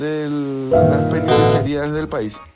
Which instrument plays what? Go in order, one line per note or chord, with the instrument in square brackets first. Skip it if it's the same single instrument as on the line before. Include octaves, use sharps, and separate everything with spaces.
[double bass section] G2 A#2 D#3 [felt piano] B4 E5 F5
[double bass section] A1 [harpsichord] B2 D3